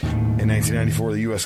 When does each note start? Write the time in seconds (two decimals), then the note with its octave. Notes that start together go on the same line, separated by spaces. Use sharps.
0.03 D#2 A2 D#3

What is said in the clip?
In 1994, the U.S.